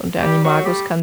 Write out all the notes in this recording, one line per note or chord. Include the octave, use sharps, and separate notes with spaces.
C3 G3 G4
F#3 F#4
A3
G3 G4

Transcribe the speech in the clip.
Und der Animagus kann